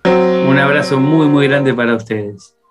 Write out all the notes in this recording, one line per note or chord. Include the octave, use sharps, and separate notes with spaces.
F#3 C4